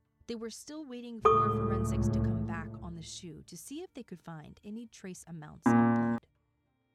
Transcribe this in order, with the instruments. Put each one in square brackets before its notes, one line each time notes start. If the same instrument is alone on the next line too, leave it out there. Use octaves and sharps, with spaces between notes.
[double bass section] C#2 A2 [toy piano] A4 C#6 D#6
[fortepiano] A#2